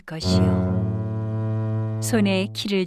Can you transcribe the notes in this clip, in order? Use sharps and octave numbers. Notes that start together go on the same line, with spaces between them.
F#2 A2
A2